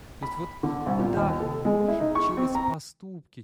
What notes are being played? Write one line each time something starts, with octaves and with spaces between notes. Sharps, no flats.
B5
D3
C2
A#2
D#2
A4
G#3
E4
D#4
C#6
C4
A#5